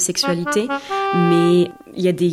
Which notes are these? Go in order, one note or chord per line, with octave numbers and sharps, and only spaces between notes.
C#4
D4
C#4
G4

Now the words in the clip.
sexualité, mais il y, a des, il